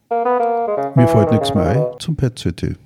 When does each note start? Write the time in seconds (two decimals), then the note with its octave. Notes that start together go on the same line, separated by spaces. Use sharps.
0.11 A#3
0.25 B3
0.39 A#3
0.68 G#3
0.77 C#3
0.97 E3
1.26 D#3
1.40 C#3
1.55 D#3
1.65 C#3
1.75 B2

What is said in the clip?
mir fällt nichts mehr ein zum PET-CT.